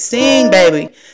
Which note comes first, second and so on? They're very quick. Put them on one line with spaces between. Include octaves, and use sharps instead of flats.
B4 D5 D#4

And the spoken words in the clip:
Sing, baby.